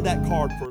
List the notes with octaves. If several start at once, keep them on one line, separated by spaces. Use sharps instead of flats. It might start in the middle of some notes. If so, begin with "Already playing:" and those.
Already playing: G1 F2 D3 G#3
G5
G5
G#5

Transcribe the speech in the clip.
that card for